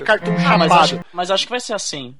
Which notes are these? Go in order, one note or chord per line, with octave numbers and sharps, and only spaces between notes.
E3 F3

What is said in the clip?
cartoon Ah, mas chapado. acho, mas acho que vai ser assim.